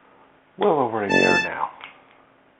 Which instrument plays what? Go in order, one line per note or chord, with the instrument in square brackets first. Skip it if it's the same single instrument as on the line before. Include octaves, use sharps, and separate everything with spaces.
[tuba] F#1 [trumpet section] A5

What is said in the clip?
well over a year now.